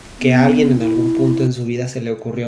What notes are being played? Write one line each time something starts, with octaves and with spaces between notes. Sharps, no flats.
B3
E4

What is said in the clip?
que a alguien en algún punto en su vida se le ocurrió.